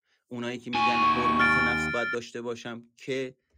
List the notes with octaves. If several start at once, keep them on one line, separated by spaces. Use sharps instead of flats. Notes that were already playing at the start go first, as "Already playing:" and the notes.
D#2 G#5 C#6
F6 A6 D7